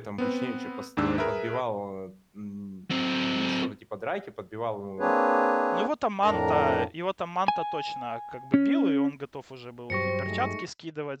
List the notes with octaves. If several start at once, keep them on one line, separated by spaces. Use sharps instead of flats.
B3 C4 B4
D#2 G#2 D4 E6
G#4 A#4 B4 E5
F#3 C4
A#3 C4 D4 G#4 B4 C#5
F2 A2 D4 A#4 A#5
G#5
C#4
G2 F#3 G4 C5 C#6 A#6 C#7
G#3 A3 D#4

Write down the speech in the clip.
там Бучневича э, подбивал что-то типа драки, подбивал ну, его там Манта, его там Манта точно как бы бил, и он готов уже был и перчатки скидывать